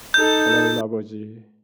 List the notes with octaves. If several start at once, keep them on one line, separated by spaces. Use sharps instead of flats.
D#4 A4 G6